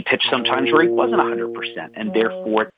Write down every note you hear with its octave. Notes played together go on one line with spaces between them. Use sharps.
A#2
F#3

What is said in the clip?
pitched sometimes where he wasn't 100%, and therefore